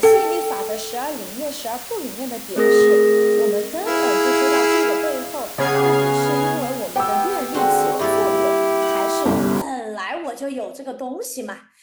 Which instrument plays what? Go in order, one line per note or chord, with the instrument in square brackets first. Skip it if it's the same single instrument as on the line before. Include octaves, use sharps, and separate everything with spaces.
[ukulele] A4 G5
[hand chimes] A3 C4 G#4 A#4 D#6 A#6
[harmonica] E4 G#4 F5
[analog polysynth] C#3 B3 G#4 F6 G#6 C7
[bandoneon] B3 [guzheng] G4 [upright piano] G5 E6
[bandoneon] D3 F#4 [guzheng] G#3 C4
[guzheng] G2 A#3 A4 [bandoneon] E4 G4
[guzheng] F#5
[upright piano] G1 C2 C#4